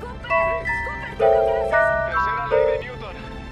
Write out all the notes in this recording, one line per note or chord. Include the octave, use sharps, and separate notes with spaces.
E5 B5 C#6 B6 E7
A#5 A6 B6
A4 A#4 C5 C#5 E5 G5
D#5 E5 A#5 D6 F#6 A#6
B5 C#6 E6 G6
A4 A#4 C5 D5 A#5